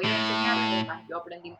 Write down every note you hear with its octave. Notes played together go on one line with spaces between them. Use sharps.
A2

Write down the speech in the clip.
iba a enseñarles, es más, yo aprendí,